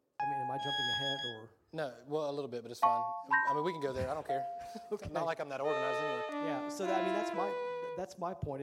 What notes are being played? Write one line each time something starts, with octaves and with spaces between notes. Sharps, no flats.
G#5
G#6
F5 A5 C#6
A5 B5 C6 G6 A#6
B5
F5
A4 D#5
D4
E4 F4
B4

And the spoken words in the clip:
I mean, am I jumping ahead or? No, well, a little bit, but it's fine. I mean, we can go there. I don't care. okay. Not like I'm that organized anyway. Yeah. So that, I mean, that's my that's my point.